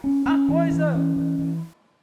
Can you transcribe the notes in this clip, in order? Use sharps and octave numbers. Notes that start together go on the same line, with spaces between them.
C#4
C#4
E3
E3
C#4
E3
E3